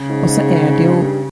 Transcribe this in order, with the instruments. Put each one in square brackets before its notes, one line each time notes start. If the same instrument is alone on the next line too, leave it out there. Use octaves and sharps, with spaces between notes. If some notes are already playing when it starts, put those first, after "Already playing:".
Already playing: [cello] C#3
[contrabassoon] G#2
G#2
G2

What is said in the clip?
Og så er det jo